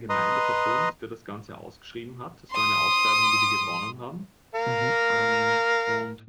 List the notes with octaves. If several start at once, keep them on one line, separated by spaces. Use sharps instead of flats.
B4 D#5 A#5 C6 D#6
C6 D#6
A#4 F5